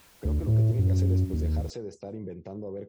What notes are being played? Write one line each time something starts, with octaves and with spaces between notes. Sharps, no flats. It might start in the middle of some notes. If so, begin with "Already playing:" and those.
D2
A2
F#2
D#2